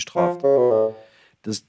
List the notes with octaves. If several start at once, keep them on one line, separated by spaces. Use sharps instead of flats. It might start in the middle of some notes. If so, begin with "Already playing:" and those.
F3
C#3
B2
A2